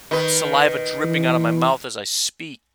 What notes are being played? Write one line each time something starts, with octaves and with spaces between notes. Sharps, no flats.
D#3 B4
E3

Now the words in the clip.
saliva dripping out of my mouth as I speak.